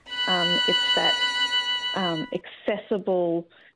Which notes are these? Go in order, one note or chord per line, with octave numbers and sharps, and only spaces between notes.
B5 F#6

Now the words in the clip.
Um, it's that um, accessible,